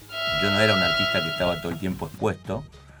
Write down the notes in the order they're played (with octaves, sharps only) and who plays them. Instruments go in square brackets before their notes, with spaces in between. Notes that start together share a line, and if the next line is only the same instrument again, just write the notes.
[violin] E5 F6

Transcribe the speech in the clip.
Yo no era un artista que estaba todo el tiempo expuesto.